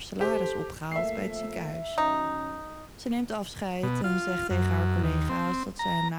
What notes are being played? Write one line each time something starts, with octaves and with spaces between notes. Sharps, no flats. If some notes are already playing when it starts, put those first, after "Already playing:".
G4 A4 C5
F3 A3 A#3 E5 C7
D#3 F#3 C#4 D#4
B2
F4
F#2
D#2
C4
A#5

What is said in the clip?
salaris opgehaald bij het ziekenhuis. Ze neemt afscheid en zegt tegen haar collega's dat ze hen na